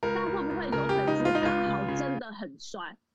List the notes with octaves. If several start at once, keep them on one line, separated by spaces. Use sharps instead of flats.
C#2 A#4
C#2
C#2
C#3 A#4
G4
C#2
D#4
C#2
F4
D#4
C#2 F4
C#3
C#3